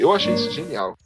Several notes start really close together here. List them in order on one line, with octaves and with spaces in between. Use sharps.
C#5 D4 A#3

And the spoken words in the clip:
Eu achei isso genial.